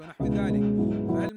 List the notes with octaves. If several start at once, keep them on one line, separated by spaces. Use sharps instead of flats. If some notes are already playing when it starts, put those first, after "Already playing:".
C#2 B2 G#3 B3 E4
B2 G#3 C#4
G#2 F#3 B3 E4
B2 F#3 B3 E4